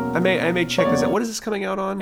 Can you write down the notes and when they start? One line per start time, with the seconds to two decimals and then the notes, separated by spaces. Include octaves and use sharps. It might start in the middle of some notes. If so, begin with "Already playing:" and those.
Already playing: E2 B2 F#3 A#3 C#4 A#4
0.78 C#5
0.85 E2 B2 F#3 A#3 C#4 D5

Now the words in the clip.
I may I may check this out. What is this coming out on?